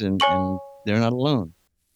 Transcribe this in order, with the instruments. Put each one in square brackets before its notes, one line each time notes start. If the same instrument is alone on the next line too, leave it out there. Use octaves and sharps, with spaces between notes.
[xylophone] C#5 G#5 C#6 F#7